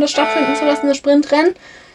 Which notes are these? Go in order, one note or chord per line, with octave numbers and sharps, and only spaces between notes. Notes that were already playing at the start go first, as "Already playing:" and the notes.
A3 F#5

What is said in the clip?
das stattfinden zu lassen, das Sprintrennen.